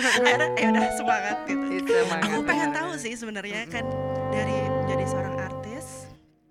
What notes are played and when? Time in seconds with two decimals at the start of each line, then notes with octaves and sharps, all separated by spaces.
0.16 B3
0.31 B2
0.62 A3
0.81 F#5
1.08 F#5
1.30 D#4
1.49 C#4
1.89 A#4
2.01 F#3
2.22 G#3
2.36 D4
2.52 D4
3.72 G1 C4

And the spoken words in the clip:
akhirnya ya udah semangat gitu It's semangat, aku pengen tahu bener-bener. sih sebenarnya kan dari menjadi seorang artis